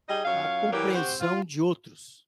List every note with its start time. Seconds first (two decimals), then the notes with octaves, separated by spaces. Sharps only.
0.09 G3 D#4 G#4 D#5
0.24 F#2 F4 C#5 F5
0.73 E3 F#3 G3 G4 A#4
0.94 C4 F#4 G4 C5
1.21 F4